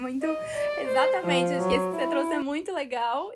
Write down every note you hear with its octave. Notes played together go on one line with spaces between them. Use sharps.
D#5
D5
C5
F3
F#3
E4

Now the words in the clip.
muito. Exatamente, acho que esse que você trouxe é muito legal.